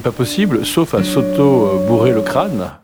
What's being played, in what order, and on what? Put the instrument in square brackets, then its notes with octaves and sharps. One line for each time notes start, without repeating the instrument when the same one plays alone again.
[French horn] D4
[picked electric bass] F#3 D4 [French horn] C#5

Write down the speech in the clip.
pas possible sauf à s'auto-bourrer le crâne,